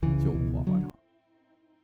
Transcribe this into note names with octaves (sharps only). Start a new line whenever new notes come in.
C#2 C#3 E3
C#2 B2
D3 F#3